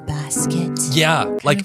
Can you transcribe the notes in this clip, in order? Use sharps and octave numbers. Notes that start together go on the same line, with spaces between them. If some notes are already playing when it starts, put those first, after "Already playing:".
Already playing: C3 D#3
D3 G3 B3
G#3 B3 D#4 G#4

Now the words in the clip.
basket. yeah, like